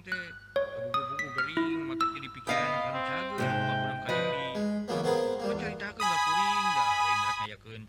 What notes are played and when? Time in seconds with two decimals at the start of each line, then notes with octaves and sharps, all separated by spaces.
0.12 F#6
0.56 C#5
0.94 D#6
1.19 B6
1.38 F6
1.57 E4
2.01 E6
2.47 B3 D#5 F5 G5
2.94 C4
3.38 D#2 G#2 C3 G5
4.09 F3 B4 D#5
4.55 G#3
4.88 C#3 E3 F#3 A#3 B3
5.03 B3 C4 G#4 A#4 B4
5.40 G3 A#3
5.52 E2
6.00 G#5 B5 D#6